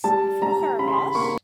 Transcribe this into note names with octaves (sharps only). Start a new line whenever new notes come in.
G3 A5
G3 A#5
C#3 B5
C6
B5
A#3 C#6